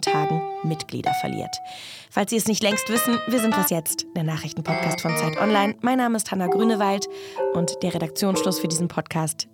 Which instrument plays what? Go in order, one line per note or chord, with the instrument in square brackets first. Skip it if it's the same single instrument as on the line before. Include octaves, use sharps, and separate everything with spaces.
[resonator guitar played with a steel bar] G4
F#5
[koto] C5
D#5
D#5
E5
D4
[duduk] F3 [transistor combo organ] F#3 E4 G4 [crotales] C7 C#7
[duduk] D#3 [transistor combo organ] A#3 D#5 [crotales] A#6 D7
[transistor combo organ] D4 [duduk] C5
[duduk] C#4
[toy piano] E4 G4 F#5 G5
C#6
G4 C5 C#5 A5 A#5
D#4 G#4 A#4 B4 C#5 C6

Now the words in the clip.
Tagen Mitglieder verliert. Falls Sie es nicht längst wissen, wir sind was jetzt, der Nachrichtenpodcast von Zeit Online. Mein Name ist Hanna Grünewald und der Redaktionsschluss für diesen Podcast,